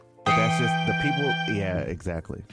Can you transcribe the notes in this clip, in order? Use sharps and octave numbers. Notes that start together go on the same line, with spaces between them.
E3 G5 D#6 C7 C#7